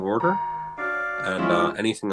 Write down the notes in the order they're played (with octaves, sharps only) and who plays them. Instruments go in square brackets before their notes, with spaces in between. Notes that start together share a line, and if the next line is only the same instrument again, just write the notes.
[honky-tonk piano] G#1 A#5
[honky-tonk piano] D4 F#4 C#5 [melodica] D5 F5
[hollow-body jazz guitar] F3 G#3 E4 [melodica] C#4 F4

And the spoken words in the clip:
order and uh anything